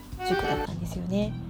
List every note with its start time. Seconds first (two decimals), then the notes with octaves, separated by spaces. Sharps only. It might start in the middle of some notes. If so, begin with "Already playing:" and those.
0.20 F#4
0.32 G4
0.44 D4 F#4 A4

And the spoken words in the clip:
塾だったんですよね。